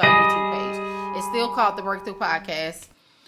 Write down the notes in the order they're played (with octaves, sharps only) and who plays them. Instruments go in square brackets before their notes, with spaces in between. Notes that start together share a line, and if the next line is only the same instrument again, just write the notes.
[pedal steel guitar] G3 G#4 D#5